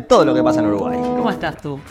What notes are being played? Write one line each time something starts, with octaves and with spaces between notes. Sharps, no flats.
E2 D#3 A3 D#4
B3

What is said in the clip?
todo lo que pasa en Uruguay. ¿Cómo estás tú?